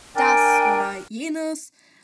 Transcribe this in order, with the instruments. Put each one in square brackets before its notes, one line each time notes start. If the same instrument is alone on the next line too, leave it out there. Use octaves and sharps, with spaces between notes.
[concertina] D4 A#4 D5 [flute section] G5 G#5